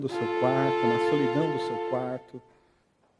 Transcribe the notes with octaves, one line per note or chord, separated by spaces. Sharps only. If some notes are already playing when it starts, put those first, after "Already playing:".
F4 A4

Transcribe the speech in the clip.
do seu quarto, na solidão do seu quarto,